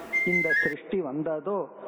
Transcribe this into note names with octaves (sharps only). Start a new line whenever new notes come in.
C7
C7
G#6
A#6